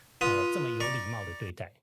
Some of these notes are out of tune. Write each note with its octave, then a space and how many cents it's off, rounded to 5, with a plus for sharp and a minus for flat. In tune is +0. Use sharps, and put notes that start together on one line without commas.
F4 +0 B4 -20 D#6 +0
D5 +5 A#5 +25 C#6 -5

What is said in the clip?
呃这么有礼貌的对待。